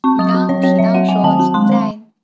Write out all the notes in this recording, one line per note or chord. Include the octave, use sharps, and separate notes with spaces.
C4 C#6
F#3 D#6
C4
F#3 C#5
C4 C#5
F#3 E5
C4 F#5
F#3 G#5
D#3 A5
C4
G#3 C6
D#3